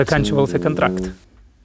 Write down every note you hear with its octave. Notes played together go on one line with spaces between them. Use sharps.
G#2
F2
F#2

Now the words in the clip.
заканчивался контракт,